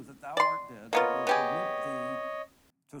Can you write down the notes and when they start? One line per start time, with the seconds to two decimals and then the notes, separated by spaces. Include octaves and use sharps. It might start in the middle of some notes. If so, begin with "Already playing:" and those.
0.37 D5 C6
0.93 A#3 B3 F4 C#5 D#5
1.27 B3 G4 G#4